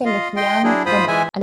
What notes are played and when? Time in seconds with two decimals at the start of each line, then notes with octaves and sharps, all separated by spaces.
0.05 F4 D#5 F5
0.36 D#5 G5 C6
0.64 F#3 D4 E4 G#4
0.86 G#2 F4 C5 B5 D#6
1.08 E3 G#3 E5 G#5